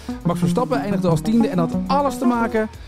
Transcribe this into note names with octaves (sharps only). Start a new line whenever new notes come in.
B3
F3
F3
D#3
C#4
F#3
D#3
D#3
C#4
B3
F#3
F#3
B3
F4
B3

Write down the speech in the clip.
Max Verstappen eindigde als tiende en had alles te maken